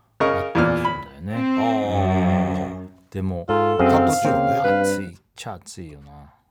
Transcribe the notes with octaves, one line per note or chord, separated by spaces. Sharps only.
C#3 A#4 D#5 C#6
E2 A#2 D5 F6
B5
C4
F#2
G#2 F4 A4
F#2 C4 G#4 F5
C#3 A#3 C4
G2 B4